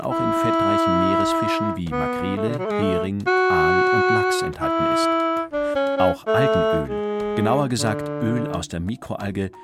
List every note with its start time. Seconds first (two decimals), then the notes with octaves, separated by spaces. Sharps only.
0.11 E4
1.91 B3
2.36 A3
2.48 D3
2.58 F#3
2.65 A3
2.70 G#3
2.82 A3
3.26 F#4
4.61 E4
5.53 D4
5.75 C#4
5.97 C#4
6.27 A3
6.87 G#3
7.77 D3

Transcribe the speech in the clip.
auch in fettreichen Meeresfischen wie Makrele, Hering, Aal und Lachs enthalten ist. Auch Algenöl, genauer gesagt Öl aus der Mikroalge